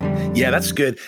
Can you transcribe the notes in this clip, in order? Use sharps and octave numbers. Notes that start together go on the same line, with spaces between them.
F2 D3 G3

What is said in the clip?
Yeah, that's good.